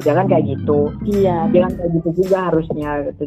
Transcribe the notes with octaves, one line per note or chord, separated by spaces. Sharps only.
C3
F3 G#3 C#4 E4
G2
D#3 G#3 B3
C2
A#2 F#3 A3
D#3
G#3
B3
C#2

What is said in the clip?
Jangan kayak gitu. Iya. Jangan kayak gitu juga harusnya gitu.